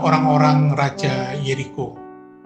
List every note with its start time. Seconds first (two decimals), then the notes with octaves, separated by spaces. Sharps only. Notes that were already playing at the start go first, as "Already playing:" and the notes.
Already playing: C4
0.94 G3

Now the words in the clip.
orang-orang Raja Yeriko.